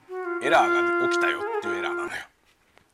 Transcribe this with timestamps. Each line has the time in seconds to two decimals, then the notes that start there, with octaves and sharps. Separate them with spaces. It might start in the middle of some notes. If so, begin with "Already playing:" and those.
0.09 F#4
0.25 F4
0.42 F4
0.57 F4
1.39 G#4
1.47 A#4
1.54 G#4
1.62 F4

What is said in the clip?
エラーが起きたよっていうエラーなのよ。